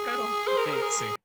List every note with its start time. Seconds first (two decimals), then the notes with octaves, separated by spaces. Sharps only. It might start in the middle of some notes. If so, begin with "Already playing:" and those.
Already playing: G#4
0.48 C5
0.58 A#4
0.66 G#4
0.74 A#4
0.82 G#4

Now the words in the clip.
caro. Sí, sí,